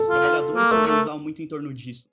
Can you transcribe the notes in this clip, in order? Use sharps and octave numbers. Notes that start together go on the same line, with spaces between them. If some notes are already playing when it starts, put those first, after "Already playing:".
Already playing: A4
F4
A#3
A3 A#4
A3